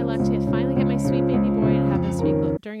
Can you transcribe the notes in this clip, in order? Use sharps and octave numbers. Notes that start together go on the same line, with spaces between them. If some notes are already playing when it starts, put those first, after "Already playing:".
Already playing: C#2 C#3 F3
C#2
C#3 F3
C#2
C#3 F3
C#2
C#3 F3
F2
D#3 C#4 A#4